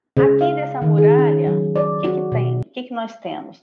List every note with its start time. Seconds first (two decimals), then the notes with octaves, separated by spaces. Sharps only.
0.17 C#3
0.41 F5
0.82 D#3
0.98 G#4
1.19 C#4
1.47 F#3
1.76 D5
2.04 F#4
2.32 B2